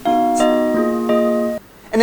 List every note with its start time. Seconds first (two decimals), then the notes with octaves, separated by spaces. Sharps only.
0.05 B3 D#4 F#4 F5
0.40 B3 D#4 F#4 D#5
0.74 A#3 F4 G#4
1.09 A#3 F4 G#4 D#5